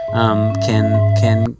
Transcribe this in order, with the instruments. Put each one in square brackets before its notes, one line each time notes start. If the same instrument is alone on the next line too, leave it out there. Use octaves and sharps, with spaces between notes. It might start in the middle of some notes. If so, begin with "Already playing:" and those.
Already playing: [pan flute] E5
[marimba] G#2
F#3
C#4
G#2
G#2
F#3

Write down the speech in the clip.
um, can can